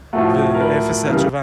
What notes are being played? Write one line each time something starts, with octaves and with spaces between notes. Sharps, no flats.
A2 F3 A3 F#4
A#4
B4
C#3 E3 G3 A#4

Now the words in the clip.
ואפס זה התשובה